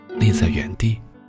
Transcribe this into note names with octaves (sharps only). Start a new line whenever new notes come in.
A3 A#3 F4 F#4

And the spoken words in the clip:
立在原地，